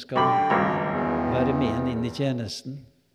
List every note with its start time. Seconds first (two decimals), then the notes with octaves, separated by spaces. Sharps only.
0.16 F#2 D3 G4 G5 B5
0.50 G#1 C#2 G2 A#3
0.90 E2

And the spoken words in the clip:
skal være med han inn i tjenesten.